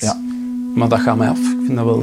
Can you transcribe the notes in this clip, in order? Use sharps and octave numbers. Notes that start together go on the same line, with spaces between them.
B3
C#4
B3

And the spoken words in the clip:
Ja. Maar dat gaat mij af. Ik vind dat wel...